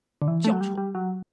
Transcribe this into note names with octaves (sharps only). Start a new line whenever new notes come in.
D3
E3
A3
F#3
G3
G3
F#3